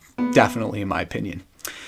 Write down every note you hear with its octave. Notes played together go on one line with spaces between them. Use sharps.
B3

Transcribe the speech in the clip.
definitely in my opinion.